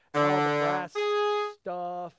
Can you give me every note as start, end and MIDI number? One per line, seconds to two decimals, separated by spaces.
0.15 0.80 50
0.96 1.45 68